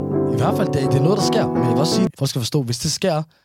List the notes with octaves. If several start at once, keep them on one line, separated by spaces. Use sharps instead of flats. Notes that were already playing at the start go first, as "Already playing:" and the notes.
Already playing: G2 D3 G3 C4 E4
G2 D3 G3 C4 E4
D3 F#3 C4 F#4
D3 F#3 C4 F#4
E3 B3 F#4
E3 B3 F#4
B2 A3